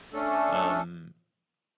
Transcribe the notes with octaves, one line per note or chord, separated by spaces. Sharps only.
A3 C#4 D4 A4